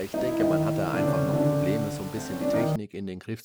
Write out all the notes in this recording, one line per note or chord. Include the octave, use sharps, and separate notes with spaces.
D#4
E4
D#3 D#4
D3 D4
C4
C#3 C#4
D3 D4
C4
C#4
D4
D#3 D#4